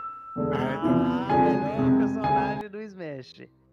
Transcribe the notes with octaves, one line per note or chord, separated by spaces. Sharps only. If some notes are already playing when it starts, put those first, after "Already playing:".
Already playing: E6
E2 D3 G#3
E2 C3 F3 B3 E4
F2 D3 F3 G#3 G#5
F2 C3 G#3
D2 C3 G#3 G#5